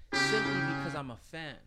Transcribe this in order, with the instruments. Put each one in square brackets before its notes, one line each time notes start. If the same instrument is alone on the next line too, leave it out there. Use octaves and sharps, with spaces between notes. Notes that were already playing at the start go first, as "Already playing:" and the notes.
[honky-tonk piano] C#3 [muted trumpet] G4
[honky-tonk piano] C#3